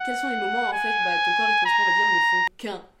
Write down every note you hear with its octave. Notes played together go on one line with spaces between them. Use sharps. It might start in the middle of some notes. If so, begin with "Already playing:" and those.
Already playing: F#5
G#5
A#5